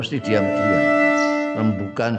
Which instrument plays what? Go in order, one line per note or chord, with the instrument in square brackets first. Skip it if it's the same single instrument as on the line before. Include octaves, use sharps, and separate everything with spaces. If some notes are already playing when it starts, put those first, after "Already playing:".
[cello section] D4 E5